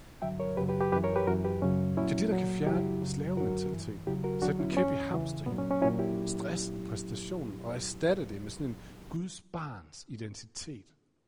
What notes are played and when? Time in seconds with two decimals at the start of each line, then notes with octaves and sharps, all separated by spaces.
0.22 G2 D3 F#3 E5 G5
0.40 A#4 C#5
0.57 F#2 C#3 F#3 G4 B4
0.69 G4 B4
0.81 G4 B4
0.92 F#2 G4 B4
0.96 E3
1.04 A#4 C#5
1.16 G4 B4
1.27 F#2 F#4 A#4
1.31 E3
1.44 G4 B4
1.62 F#2 C#3 F#3 C#4
1.97 A#2 F#3 C#4 E4
2.32 A#2 F#3
2.67 F#2 C#3 F#3 E4 G4
3.02 F#2 C#3 F#3
3.37 F#2 D3 F#3 F#4 A#4
3.72 G2 E3
4.07 E2 C#3 F#3 E4 G4
4.24 F#4 A#4
4.41 E2 D3 F#3 D4 F#4
4.59 C#4 E4
4.72 B3
4.77 G2 E3 C#4
5.11 E2 C#3 E3
5.46 A#2 B3
5.52 F#3
5.58 C#4
5.71 C#4
5.82 F#3 C#4 E4
5.85 A#2
5.99 E4 G4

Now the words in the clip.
Det er det, der kan fjerne slavementaliteten. Sætte en kæp i hamsterhjulet. Stressen, præstationen, og erstatte det med sådan en Guds barns identitet.